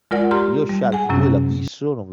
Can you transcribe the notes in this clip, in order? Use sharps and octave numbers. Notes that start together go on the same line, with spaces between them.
G#3 F4 A#4 D5 F#5
G4 A#5 C6 F6
G3
G#4 F#5 G#5
F#2 C3 F#3 C#4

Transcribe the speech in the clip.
Io Shark 2 l'abisso, non...